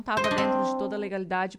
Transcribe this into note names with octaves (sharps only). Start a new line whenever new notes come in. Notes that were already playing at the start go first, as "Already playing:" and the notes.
C5
D#5
D4
C4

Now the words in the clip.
estava dentro de toda a legalidade